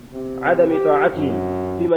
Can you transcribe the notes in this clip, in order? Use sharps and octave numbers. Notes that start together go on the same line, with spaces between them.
C3
G4
F#2